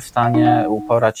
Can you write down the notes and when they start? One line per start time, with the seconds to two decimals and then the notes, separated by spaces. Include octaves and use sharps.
0.23 F5
0.34 D#4
0.45 F#5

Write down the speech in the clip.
w stanie uporać